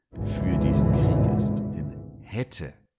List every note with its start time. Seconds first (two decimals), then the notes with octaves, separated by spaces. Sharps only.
0.15 G#1 C#2 G2 B2 D3 E3